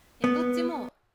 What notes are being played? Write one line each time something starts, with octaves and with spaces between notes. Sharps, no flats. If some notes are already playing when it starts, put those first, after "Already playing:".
B3